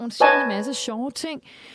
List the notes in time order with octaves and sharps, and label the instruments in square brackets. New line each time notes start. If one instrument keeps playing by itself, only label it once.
[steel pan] B4 C#5 D#5 G#5 A5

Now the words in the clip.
Hun siger en masse sjove ting.